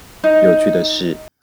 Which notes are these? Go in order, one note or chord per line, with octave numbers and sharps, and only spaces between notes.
D#4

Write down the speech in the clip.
有趣的是，